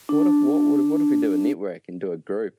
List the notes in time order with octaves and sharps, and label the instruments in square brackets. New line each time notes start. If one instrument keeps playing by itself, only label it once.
[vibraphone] D4